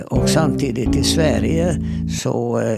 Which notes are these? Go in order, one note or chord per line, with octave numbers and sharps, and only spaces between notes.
C2 G3
A1 E2 C#4